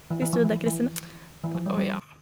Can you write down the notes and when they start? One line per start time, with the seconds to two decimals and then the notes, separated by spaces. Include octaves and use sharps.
0.11 E3
0.22 E3
0.33 F3
0.44 E3
0.55 E3
0.66 E3
1.44 E3
1.55 F3
1.66 G3
1.77 G3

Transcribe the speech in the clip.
Visste du det, Kristine? Å ja.